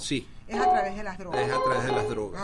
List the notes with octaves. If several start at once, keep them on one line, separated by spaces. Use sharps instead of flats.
G#4
F#4
G#4
C5
A#4
G#4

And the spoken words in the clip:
Sí. Es a través de las drogas. es a través de las drogas.